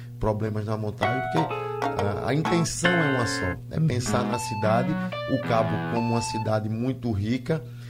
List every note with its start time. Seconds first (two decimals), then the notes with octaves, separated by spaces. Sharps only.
1.03 F#4 E5 F#5 F#6
1.36 F3 D5 A#5
1.50 G#4 A4
1.82 C#4 D#4 F5
1.99 A#3
2.45 A3 E4 F#4 G#4 A4
2.85 C#4 A4 C5 F#5
4.07 G#2
4.33 A5
4.65 F#3
5.13 D5
5.44 E2
5.97 A5